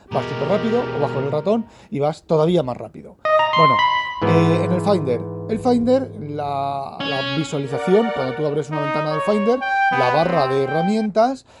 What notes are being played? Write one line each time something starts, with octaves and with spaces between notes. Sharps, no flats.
B2 G#3 G4 A#4
D#5
A#5
C6
B5
G#2 E3 B3
C#4
A#4 D5 F#5
D#4
C#5
G5
B3
C4
G5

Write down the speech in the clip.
vas súper rápido, o vas con el ratón y vas todavía más rápido. Bueno, eh, en el Finder, el Finder, la, visualización, cuando tú abres una ventana del Finder, la barra de herramientas,